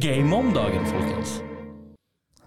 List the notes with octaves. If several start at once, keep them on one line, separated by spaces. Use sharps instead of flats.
E2 D3 A3 A#4 C5